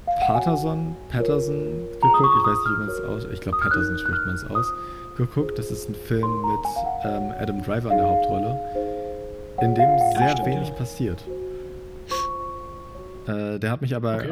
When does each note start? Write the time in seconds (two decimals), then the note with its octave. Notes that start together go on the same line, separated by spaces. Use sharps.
0.07 F5
0.22 F#5
0.35 F#4 C#5 G#5
1.19 F4 A#4 C#5
2.03 F4 G#4 C5 A#5
2.14 D#6
2.24 C#6
2.44 D#6
2.66 F6
2.87 F#4 A#4 C#5
3.53 D#6
3.62 F6
3.71 D#4 A#4 C#5 F#6
4.06 F#6
4.13 F6
4.55 F4 C5 D#6
5.39 F4 G#4 C5
6.23 D#4 A#4 C#5 C6
6.44 A#5
6.65 G#5
6.76 F5
6.86 F#5
7.07 F#4 C#5
7.91 D#4 G#4 C#5 F5
8.75 D#4 G#4 C5
9.58 F4 G#4 C#5 F#5
9.79 F5
10.01 F#5
10.17 F#5
10.22 G#5
10.43 D#4 A#4 C#5
11.27 F#4 C5
12.11 F4 C5 C#6
12.95 F#4 C#5